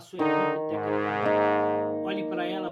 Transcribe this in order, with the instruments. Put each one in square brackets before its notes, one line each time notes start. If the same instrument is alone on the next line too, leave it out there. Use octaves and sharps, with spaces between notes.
[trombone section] D3 D#4 [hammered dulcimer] D#3
[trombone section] G#2
[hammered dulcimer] A#3 D#4